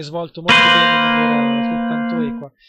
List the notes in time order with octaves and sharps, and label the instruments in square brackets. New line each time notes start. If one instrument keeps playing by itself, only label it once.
[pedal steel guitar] A#3 B4 C5